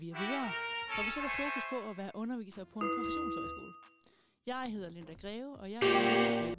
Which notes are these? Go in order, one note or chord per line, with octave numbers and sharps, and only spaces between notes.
E4 F#4 G4
A#4
C#4 A4
A3 C#4 C5 E5 G#5 C#6
E4 B4 D#6 C7
A#2 C4 C#4 F#4 G4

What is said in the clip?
Via Videre, hvor vi sætter fokus på at være underviser på en professionshøjskole. Jeg hedder Linda Greve, og jeg er leder af